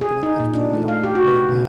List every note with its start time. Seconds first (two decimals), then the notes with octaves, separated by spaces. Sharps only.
0.01 G#4
0.23 D#4
0.40 A#2
0.54 D4
0.73 A3
0.88 F5
1.03 G4
1.15 F#4
1.28 B4
1.49 B2